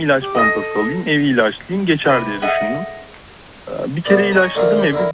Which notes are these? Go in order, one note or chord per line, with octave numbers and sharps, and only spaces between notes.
G4
A4 D#5 D#6 A#6
C3 B4
G#4 A4 D#5 E5 F#5
C2 B3 D5
C#5 D#5 G#5 A#5
D3 D#3 F3 A3 A#3
G4
D3 E4 A#4